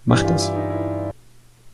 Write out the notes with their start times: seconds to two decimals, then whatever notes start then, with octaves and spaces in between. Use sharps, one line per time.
0.09 G2 E3 G3 G4
0.24 F4
0.40 E4
0.55 D#4
0.70 E4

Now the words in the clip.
mach das.